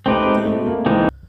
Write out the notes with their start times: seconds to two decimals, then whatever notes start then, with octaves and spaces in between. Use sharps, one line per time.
0.06 A3 C4 D#4 G4 B4
0.26 G#3
0.45 A3
0.66 A#3
0.86 E3 G#3 A3 C4 D#4